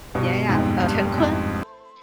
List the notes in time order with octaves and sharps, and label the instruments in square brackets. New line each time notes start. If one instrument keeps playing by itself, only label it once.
[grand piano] G2 B2
F2 G#2
G2
F2 G#2